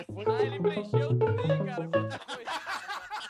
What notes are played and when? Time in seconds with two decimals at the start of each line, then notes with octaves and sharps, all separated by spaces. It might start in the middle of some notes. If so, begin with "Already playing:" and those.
0.09 G#2
0.26 A#2 A4
0.39 A#2 G#4
0.52 G4
0.60 F3 G#4
0.77 G#3
0.93 B2 A4
1.10 B2
1.21 A4
1.27 G#2 A#4
1.38 B4
1.44 D#3
1.50 C#5
1.60 G3
1.77 E3
1.93 A2 C#5